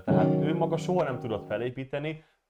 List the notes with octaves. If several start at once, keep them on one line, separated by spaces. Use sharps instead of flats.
D#3 F#3 C#4